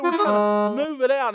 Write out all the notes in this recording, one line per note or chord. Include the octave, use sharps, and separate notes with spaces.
F4
E4
G#4
G#3